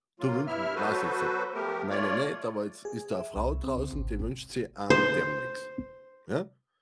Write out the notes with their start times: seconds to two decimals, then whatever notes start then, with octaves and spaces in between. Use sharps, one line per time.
0.20 F#3 A#3 F4
0.47 G2 B3 E4 E5 F6
0.75 F#3 B3 F#4 A4 B4 C5
1.54 F3 A3 B3 G4 A#4
1.90 A3 F4 C#5 D5
2.85 G#4
3.12 E5
3.36 C2
3.64 C4
3.77 C#2
3.93 G#1
4.90 C5